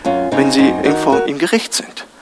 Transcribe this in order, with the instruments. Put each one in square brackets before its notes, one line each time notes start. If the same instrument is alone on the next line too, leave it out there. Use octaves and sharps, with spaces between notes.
[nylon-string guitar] F#2 C#4 F4
C#3 C4 D#4
F#2 C4 D#4
D#3 D#4 F#4
F#4 A#4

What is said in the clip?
wenn sie im, im Gericht sind.